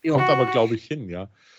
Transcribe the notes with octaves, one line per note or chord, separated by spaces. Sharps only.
F#4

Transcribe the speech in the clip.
Aber, kommt aber, glaube ich, hin, ja.